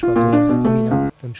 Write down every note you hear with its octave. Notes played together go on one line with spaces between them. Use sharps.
F4
A#2
D4
B2
A3
C#2